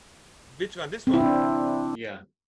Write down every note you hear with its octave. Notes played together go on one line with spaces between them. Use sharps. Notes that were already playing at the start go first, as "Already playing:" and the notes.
C4
E4
D4